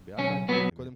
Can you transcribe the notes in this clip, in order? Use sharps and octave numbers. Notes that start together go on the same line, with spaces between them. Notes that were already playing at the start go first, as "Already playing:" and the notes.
B1 C#4
B2 F#3 B3